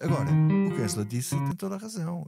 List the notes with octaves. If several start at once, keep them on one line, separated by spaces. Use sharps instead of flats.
C#3
D#3
G3
F3
C#3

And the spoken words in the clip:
Agora, o que a Angela disse tem toda a razão.